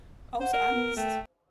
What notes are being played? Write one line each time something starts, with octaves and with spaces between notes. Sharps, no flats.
C5 F#5
A#4
B3
A3 G5